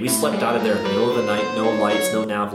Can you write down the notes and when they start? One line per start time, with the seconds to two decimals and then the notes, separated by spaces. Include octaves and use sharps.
0.07 A2 E4
0.33 G3 G#4
0.59 A2 A#4
0.85 G3 B4
1.11 D3 C5
1.37 B3 C5
1.64 D#4 C#5
1.90 F#3 C#5